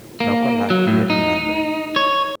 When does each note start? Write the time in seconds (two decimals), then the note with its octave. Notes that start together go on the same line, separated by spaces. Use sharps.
0.20 A#3
0.70 F#3
0.87 A2
1.10 D#4
1.96 C#5